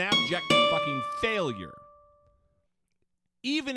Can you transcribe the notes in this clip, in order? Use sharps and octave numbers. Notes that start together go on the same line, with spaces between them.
C#6
D5